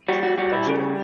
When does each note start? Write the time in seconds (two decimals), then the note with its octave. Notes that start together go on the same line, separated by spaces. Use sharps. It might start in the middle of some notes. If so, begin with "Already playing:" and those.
0.08 G3 F#4
0.23 F#4
0.38 G3 F#4
0.53 E4
0.67 C#3